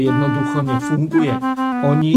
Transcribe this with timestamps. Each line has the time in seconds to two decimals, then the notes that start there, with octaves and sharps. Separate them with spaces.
0.06 D4
0.66 C4
0.81 D4
1.11 E4
1.19 B3
1.26 C4
1.41 C4
1.56 C4
1.72 B3